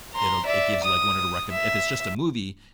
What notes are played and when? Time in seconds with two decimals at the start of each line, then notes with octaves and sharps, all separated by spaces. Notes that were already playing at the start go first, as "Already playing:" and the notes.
0.13 A#5 C6
0.46 D5 E5
0.83 D#6
1.52 E5